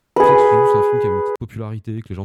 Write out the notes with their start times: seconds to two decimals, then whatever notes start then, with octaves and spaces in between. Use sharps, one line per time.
0.16 G#4 B4